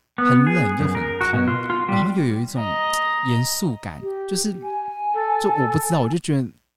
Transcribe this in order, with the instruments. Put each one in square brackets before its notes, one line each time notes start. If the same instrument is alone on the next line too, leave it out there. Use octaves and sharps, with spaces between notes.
[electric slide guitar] B3
G#4
F#2
A#4
F#4
B2
F4
F4
G3
[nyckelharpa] D#5 A#5
[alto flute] G4
G#5
[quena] A4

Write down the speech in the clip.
很冷又很空，然后又有一种严肃感，就是就我不知道，我就觉得。